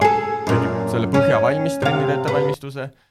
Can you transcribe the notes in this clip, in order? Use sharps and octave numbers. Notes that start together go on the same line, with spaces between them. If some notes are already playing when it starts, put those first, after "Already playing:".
G#4 A4
F#2 A#2
C#4
C3 F5
B4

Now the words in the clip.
tegi selle põhja valmis trennide ettevalmistuse